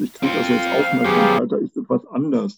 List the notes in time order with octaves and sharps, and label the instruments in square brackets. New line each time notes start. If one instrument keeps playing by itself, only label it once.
[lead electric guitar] C4 F4 [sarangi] F5
[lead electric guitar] F#2 B3 [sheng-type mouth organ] G4 G#4 C5